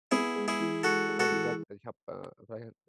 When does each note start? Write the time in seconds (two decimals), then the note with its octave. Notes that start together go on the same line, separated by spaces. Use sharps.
0.11 B3 E4 G#4
0.36 G#3
0.48 E4 G#4
0.60 E3
0.83 G#3 F#4 A4
1.08 G#3
1.20 F#4 A4
1.32 E3